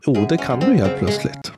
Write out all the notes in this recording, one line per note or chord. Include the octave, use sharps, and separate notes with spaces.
F#2 G#4
C#4
F#2
C4
C#3 C4
G#3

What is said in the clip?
Jo, det kan du helt plötsligt.